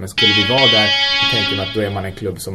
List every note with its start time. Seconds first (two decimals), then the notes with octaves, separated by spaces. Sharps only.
0.18 C#4
0.58 C#4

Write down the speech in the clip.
Men skulle vi vara där, då tänker man att då är man en klubb som